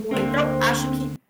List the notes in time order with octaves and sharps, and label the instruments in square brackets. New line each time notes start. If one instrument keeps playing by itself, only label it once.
[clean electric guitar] D2 D3 A#3 [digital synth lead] C4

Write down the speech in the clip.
mundo. Então, acho que